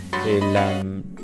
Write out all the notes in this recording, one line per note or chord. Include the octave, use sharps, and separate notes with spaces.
G2 F#3 F#5 B5 C6 A6
D#5 B5
C#4 D#5 F5 F#5 B5